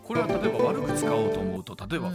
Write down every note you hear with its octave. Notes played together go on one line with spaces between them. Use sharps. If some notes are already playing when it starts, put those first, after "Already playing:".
D2 E3 E4
G3 G4
D2
A3 A4
D2 B3 B4
D3
G3 G4
D2 A3 A4
G3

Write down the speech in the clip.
これは例えば悪く使おうと思うと例えばうん。